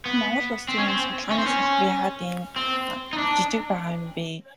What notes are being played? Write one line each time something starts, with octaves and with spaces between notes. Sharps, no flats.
B3
C4
C#4
C4
C#4
C4
C#4
C4
D#4
D4